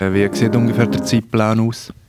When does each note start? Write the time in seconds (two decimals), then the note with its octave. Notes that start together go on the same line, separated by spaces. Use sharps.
0.13 G2 F4
0.23 G4
0.32 F3 G#3 F4
0.42 D#4
0.52 G2 C#4
0.71 F3 G#3
0.90 F2 C4